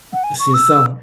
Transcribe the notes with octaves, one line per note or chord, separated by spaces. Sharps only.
F#5
G#5
C#6
E6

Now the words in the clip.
C'est ça.